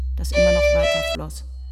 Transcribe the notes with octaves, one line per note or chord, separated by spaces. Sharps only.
D5
E5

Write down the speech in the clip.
das immer noch weiter floss,